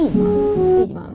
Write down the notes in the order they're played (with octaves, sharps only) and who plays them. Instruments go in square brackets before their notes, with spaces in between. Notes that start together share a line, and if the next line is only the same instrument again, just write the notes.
[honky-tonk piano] F#2 [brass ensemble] G#4
[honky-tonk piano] C#4
[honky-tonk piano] E2 [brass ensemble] F#4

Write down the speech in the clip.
Így van, így van.